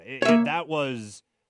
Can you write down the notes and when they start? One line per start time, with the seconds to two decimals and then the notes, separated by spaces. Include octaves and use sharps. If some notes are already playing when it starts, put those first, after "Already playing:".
0.22 C#5
0.25 E5
0.28 A#3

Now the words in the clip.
It, it, that was